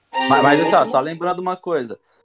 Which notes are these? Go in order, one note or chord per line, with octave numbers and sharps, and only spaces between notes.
C4 G4 A#5
D4 G#4